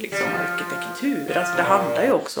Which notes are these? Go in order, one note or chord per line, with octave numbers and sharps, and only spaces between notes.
G3
F3
F3
C3
A#2